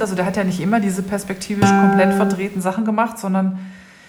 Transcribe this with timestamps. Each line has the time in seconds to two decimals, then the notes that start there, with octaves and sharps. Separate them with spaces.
1.62 G3